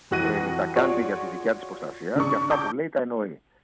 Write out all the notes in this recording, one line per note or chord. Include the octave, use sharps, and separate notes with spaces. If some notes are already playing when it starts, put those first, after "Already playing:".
F2 E3 F#4 F#6 A#6 D#7
F4 F#4 G#4 C#5 D5
C#3 D4 C#6
A5 A#5 D6 G6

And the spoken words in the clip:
ε, τα κάνει για τη δικιά της προστασία και αυτά που λέει τα εννοεί.